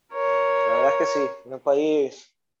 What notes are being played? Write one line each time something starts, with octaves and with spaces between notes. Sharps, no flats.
A#4 C#5